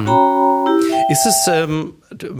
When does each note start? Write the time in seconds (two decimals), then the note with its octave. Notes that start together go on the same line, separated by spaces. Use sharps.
0.05 C#4 F#4 C#5 G5 A#5 B5
0.66 E4 G4
0.89 E5 G5